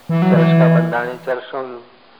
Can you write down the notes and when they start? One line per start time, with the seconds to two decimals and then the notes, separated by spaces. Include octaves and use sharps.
0.09 E3
0.22 F#3
0.34 E3